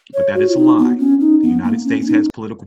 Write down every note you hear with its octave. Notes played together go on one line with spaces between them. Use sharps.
C#5
F#4
F4
D#4
B3
C#4
D#4
B3
A#3
C#4
C#4
D#4